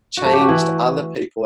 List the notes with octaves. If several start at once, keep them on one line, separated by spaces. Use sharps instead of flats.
F#4
A3
G4
F#4
E3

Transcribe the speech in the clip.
changed other people